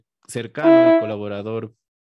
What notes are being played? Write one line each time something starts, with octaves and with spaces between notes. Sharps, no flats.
E4